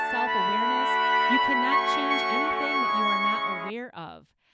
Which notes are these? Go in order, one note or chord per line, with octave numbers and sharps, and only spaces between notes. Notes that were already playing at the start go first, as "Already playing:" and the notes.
Already playing: A3 D4 F#4 A5
B5
A3 C#4 F#4
C#6
C#6
C#6
G#3 C#4 E4